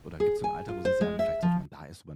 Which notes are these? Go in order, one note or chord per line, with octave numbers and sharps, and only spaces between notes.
G#4
G#5
F4
C5
G#3
E5
F3